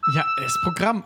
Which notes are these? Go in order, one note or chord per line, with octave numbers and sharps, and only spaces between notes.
E6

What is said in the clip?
Ja, das Programm.